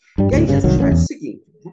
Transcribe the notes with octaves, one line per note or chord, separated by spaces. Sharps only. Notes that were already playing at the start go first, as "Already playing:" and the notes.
G2 G3
D2 A2
G1 G2 C#3
C2 D#3 F#3
A1 A#3 C#4
E2